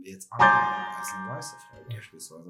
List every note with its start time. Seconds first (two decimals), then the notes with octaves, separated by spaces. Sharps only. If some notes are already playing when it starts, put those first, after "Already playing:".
0.39 G#5 A#5 C6 D6 G6 A6